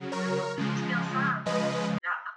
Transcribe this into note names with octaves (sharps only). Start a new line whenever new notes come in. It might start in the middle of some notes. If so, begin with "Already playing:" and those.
Already playing: C#3 F#3
A#4 C#5
C#3 F3 G#3
C#3 F3 G#3 B4 D#5